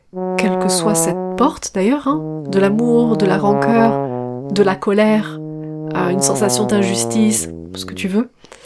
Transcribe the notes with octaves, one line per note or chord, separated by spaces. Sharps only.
F#3
E3
F#3
D#3
C#3
D#3
C#3
C#3
B2
C#3
D#3
C#3
B2
A#2
E2
F#2